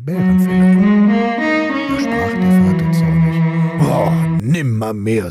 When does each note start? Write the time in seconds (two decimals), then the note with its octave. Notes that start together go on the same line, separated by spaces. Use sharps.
0.15 F#3
0.46 F#3
0.78 G#3
1.10 A#3
1.42 D#4
1.73 C#4
2.05 A#3
2.36 F#3
2.69 E3
3.96 E3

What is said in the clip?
Bärenfelle um. Da sprach der Vater zornig Oh, nimmermehr